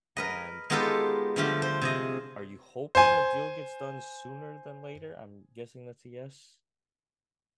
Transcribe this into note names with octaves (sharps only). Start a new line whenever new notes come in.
A#4 B4 D#5
G#3 B3 D#4 F4 G4 A4
D3 F3 G3 A3 F4 G4
C5
C3 G#4 D#5
C5 G#5